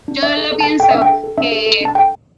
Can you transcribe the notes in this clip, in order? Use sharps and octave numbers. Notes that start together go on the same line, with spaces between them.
D4
D4 E5
A4
A4
A5
A4
A4 G5
D4 E5
G5
A4
A4
D4 E5
A4
A4
D4 A5
A4 G5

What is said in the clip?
Yo lo pienso que